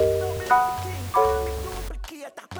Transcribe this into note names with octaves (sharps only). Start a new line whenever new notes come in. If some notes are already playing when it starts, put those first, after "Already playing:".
Already playing: G4 A#4 D#5
F#5 B5 D#6 F#6
A4 C#5 F#5 B5 D6